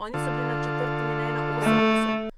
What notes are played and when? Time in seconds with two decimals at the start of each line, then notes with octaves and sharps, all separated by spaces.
0.14 D3 F4 A4
1.62 A3